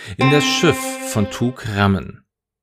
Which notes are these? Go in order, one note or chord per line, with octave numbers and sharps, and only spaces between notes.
C4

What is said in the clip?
in das Schiff von Tug rammen.